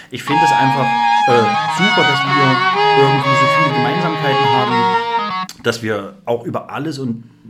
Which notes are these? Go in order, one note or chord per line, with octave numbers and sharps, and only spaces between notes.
C#4
A#3 G#5
G#5
G#3
D#3
D#3
F#3 F#5
D#3
D#3
C#4
F#3 F#4
D#3
F#3
D#3 G#4
C#3
D#3 C#5
G#4
G#4
C#4
A#3
G#3
F#3 A#4
A#3
G#3
F#3